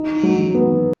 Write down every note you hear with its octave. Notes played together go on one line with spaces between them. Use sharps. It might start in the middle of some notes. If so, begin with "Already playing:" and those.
Already playing: D#4
F#3
B3